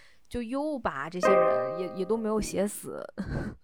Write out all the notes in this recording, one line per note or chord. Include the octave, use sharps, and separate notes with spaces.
G4 C5 D#5